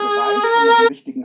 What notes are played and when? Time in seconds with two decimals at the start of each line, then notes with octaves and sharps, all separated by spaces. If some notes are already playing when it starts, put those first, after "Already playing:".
Already playing: G#4
0.43 A#4